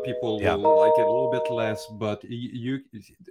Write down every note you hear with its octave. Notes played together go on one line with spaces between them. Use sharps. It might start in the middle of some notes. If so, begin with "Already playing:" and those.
Already playing: G#4 B4 D#5
A#4 D#5 A#5